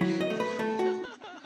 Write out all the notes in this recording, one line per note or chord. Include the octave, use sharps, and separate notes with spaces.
F#3 E4
D#5
A3
B4
A3 A4
F#4